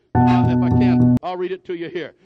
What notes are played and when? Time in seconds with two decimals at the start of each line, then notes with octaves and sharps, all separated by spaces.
0.15 B2 F#5 A5
0.43 B2
0.71 B2
1.00 B2